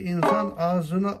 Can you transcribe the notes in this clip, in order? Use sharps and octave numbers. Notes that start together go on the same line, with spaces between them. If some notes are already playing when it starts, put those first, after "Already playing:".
D4 G#4 C#5